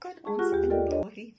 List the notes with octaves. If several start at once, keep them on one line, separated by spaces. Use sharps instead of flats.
G#3 G#4 A5 C#6
F4 G4 F#5 C#6 F#6 A#6
D#2 G4
F4 A4 A#4 D5 D#5 G5
D4 A4 C#5 D#5